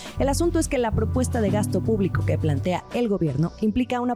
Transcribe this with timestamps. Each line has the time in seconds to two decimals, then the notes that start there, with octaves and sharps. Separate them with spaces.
0.17 F#1 F2
0.92 F2 C#3 E3
1.48 G#2 C#3 B3 D4
2.14 G2 C#3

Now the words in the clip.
El asunto es que la propuesta de gasto público que plantea el gobierno implica una